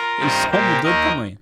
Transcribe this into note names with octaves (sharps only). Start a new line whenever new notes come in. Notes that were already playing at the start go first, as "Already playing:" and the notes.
Already playing: F4 A#4
G2 D#3 G3 C4
A#2 A#3 G4 C5
D#2 D#3 A#3 A#4 D#5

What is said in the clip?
Ele só mudou de tamanho.